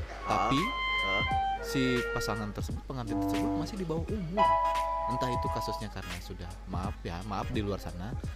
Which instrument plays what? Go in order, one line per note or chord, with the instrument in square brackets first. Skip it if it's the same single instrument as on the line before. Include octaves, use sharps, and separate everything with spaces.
[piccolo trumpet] C#6
C6
G5
A#4
[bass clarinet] G2
[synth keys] E5 G#5 B5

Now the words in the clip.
Ah. tapi Hah? si pasangan tersebut pengantin tersebut masih di bawah umur. Entah itu kasusnya karena sudah maaf ya maaf di luar sana.